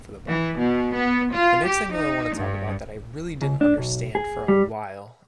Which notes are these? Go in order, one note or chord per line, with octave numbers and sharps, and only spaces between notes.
E3
B2
B3
F4
G4
D#4
G2
C#2
D4
B1
G#4
G3